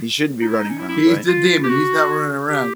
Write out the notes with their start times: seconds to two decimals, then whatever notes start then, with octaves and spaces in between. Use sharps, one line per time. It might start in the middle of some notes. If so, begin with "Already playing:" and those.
0.42 D#4
0.49 E4
0.59 D#4
0.69 C#4
0.78 E4
0.89 E4
1.29 F4
1.64 G4
1.69 F#4
2.49 G4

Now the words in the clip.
He shouldn't be running around. He's right? the demon. He's not running around.